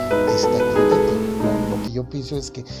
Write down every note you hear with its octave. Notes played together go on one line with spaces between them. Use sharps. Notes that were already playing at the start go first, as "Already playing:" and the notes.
Already playing: B2 E5
G#3 D#4 B4
A4
B2 A4
B4
G#3 D#4 G#4
A4
A2
G#3 D#4